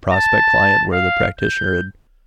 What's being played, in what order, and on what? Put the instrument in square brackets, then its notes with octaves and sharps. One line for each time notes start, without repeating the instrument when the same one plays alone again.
[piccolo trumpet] A5
F5
G6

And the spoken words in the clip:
prospect client where the practitioner had,